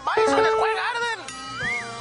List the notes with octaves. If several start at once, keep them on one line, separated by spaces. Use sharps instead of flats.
A4
C#4
A4